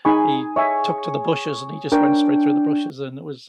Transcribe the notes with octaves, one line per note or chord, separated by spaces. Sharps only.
D#4 G#4 G#5 B5 C#6
C#5 D#5 E5 G#5
D4 A#4 C5 G5 C#6